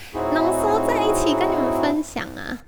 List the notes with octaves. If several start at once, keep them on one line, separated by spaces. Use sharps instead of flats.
A2 C4 D#4 E4 F#4 G#4